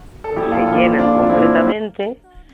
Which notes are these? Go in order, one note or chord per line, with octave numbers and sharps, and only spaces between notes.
A4
A#1 E4 G4
F4 A4
A#2 F3 F4 A4
A#1 D4 F4
F4
A#2 F3 C4 E4